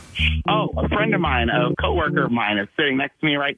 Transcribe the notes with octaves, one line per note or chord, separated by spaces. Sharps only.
D#2
D3 F3
D#2
D3 F3
D#2
D3 F3
D#2
D3 F3